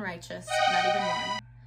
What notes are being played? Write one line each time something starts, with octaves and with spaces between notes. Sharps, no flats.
D#5 F#5 G5
B5